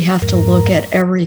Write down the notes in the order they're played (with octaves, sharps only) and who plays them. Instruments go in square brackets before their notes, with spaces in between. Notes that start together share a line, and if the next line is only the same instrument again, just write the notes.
[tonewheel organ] F2 G#2 A#4